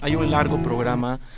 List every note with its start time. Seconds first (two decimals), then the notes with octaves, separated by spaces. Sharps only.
0.10 G#2 B2 A#3 D4 E4
0.24 F2 A2 C#3 E3 A3
0.47 D#2 E3 E4 F#4 G#4 G#5
0.68 G3 F4
0.83 D3 D#5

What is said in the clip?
hay un largo programa